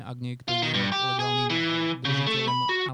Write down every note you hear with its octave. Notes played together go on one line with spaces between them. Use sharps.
F4
D#3
G2
G4
G#4
E3
C#3
A3
B5
F#4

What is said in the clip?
ak niekto je legálnym e, držiteľom a